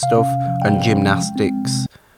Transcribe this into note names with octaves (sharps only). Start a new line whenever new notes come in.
C3 F5
C#4
C3
F3
F3 G5
F3
C#4
F3
G#3
C4
G#3
C3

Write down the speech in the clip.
stuff and gymnastics,